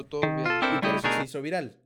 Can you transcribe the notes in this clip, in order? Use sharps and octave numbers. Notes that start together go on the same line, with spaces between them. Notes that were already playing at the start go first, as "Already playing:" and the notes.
D#3
F4 A4
C4 D4 E4 A4 A#4 C5
G3 A3 E4 G4 D#5
B2 A3 D4 D#4 G#4 A#4